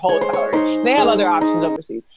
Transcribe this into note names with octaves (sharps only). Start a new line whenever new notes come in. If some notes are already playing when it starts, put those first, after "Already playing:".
G#3 C#5
C5
C#5
D#4 C5
G#3
D#4